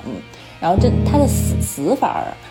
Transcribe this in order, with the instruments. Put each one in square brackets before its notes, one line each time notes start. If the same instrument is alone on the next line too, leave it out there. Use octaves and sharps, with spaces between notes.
[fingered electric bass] E2 A#2 D#3 G#3